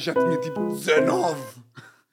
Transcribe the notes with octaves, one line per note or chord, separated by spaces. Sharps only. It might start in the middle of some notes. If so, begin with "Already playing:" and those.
C3 B4
F3 G#3
C3 C5